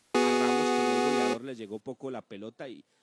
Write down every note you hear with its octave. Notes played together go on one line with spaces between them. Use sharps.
B3 F#4 G#4